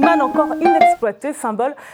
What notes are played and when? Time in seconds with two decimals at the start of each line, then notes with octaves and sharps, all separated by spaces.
0.02 D#4 G#5
0.34 D#4
0.64 F4 G5
0.81 F5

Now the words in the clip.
manne encore inexploitée, symbole